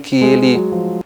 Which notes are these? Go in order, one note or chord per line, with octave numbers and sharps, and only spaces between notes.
G#3
F#3
F3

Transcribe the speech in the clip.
que ele